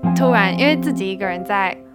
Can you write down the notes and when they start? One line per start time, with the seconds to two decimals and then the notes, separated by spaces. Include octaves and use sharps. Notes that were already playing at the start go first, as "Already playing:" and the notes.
0.03 F3 C4 C#4 E5 G#5